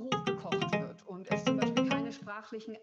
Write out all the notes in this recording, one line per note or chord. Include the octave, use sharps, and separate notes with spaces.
G#4
G4
G4
F4
G#3
G#3
C4
A#3
C4
C#4